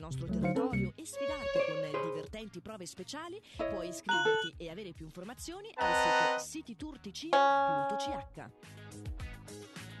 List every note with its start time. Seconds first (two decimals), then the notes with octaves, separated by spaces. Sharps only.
0.11 C3
0.27 C2 F#3 A3
0.41 D3 F#3 D#4 C5 F5 C#7
0.55 C4 C#4 A4 B4
0.72 C#2 C3 G3 A#3 C#7
1.17 C#5
1.56 C5 D5
1.94 G#4 B4 C5
3.59 E4 C#5 D#5
4.09 F4 A#5 F#6 F#7
4.25 A4
5.78 C4 B4 D#5 F#5 A5 A#5
7.33 C#4